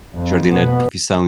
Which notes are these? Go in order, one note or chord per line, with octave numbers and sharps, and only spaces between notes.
F2
B2 B3